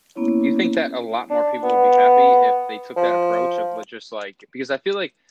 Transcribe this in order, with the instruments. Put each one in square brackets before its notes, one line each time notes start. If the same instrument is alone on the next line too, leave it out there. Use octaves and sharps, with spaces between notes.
[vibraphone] A#3 B3 C#4 E4 C#5
[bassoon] D4
B3
F3